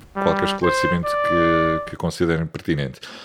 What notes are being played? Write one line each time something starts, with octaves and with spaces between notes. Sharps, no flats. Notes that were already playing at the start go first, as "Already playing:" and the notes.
G3
C5
D5